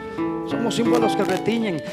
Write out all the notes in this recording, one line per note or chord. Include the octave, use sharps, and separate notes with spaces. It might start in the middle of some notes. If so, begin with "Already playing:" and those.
E3
C#3
E3
G5
F#5